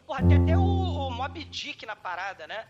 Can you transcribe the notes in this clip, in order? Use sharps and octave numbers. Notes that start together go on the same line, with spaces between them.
F2